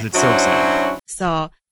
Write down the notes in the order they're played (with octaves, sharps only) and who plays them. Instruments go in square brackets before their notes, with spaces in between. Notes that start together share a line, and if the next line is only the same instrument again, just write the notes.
[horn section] F#3 C#4 D4 E4 F#4 C5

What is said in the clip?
It's so exciting. So